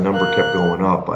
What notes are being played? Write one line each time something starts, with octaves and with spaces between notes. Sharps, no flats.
A#3 F#6